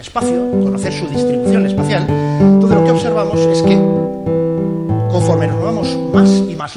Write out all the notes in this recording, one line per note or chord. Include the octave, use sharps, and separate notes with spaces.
B3
G3
D3
B3
G3
D3
D3
G3
E3
E3
E3
G3
C4
E3
G3
A2
E3
E3
C4
G3